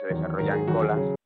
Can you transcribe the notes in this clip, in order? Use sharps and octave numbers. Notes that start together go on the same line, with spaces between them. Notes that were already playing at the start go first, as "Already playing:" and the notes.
Already playing: C#5
E2 D#3 F#3
G#2 D#3 F#3 A#4
G#4
E2 D#3 F#3 F#4
G#4
C#3 F#3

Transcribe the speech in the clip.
se desarrollan colas